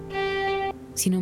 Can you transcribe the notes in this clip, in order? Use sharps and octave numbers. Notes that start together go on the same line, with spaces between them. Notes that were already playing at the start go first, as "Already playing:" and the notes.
G4